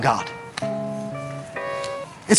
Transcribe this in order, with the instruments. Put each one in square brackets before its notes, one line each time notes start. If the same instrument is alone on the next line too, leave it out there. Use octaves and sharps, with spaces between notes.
[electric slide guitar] A#4
[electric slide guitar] C#3 G#3 [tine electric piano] E5
[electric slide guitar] C#3 D5
[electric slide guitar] G4 B4 D#5 [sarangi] C#5